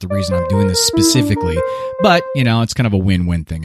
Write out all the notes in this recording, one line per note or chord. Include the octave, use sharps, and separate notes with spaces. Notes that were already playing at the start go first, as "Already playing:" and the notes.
D5
C5
A#4
A#4
E4
D4
A#4
C5
C5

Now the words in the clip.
the reason i'm doing this specifically. But you know it's kind of a win-win thing.